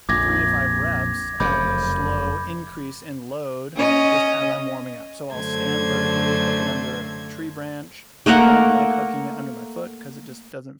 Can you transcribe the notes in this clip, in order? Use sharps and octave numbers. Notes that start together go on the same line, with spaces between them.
A#1 F2 D6 G#6 A#6
F1 F#2 C#3 B5 D6 G6
C#4 D#5
F#2 D3 A3 C5 G#6
A3 A#3 A#4 F#5